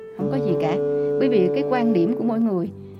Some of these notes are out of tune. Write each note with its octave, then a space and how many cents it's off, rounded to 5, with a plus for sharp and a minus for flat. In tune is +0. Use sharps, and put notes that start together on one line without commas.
D3 -25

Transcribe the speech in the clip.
không có gì cả. Bởi vì cái quan điểm của mỗi người